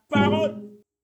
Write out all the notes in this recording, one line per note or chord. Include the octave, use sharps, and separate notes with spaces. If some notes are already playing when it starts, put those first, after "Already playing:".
G#2
G3
G#3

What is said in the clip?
parole